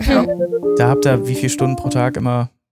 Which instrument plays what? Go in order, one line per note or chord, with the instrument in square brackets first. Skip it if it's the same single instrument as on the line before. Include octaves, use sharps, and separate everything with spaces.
[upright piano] F3 [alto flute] D#5
[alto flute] D5
[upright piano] F3 [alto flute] C5
[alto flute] A#4
[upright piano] D4 [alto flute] G#4
[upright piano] D4
G3
D4
F4
D4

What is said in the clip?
Ja. Da habt ihr wie viele Stunden pro Tag immer